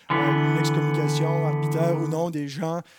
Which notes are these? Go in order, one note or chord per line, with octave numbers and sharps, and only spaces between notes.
D3 E3 B3